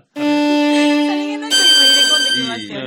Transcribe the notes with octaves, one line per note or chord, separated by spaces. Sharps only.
D4
G6